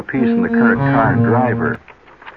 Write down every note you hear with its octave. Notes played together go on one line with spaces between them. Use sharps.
A#3
A#3
C#3
A#2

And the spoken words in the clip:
piece in the current Car and Driver,